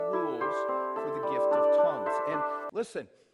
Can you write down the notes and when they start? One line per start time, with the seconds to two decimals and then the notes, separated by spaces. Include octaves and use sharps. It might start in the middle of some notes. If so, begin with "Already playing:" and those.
Already playing: D4 A4 E5
0.13 E4
0.41 G4 C5
0.68 C4
0.96 A4 E5
1.23 G3
1.51 D4 A4 D5
1.78 D4
2.06 A4 C5 E5
2.33 D4